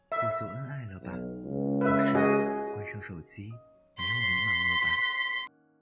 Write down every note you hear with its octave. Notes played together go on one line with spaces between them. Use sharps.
E5
B1
C#2
B4 E5
F#4 G#4 D#5
C6 B6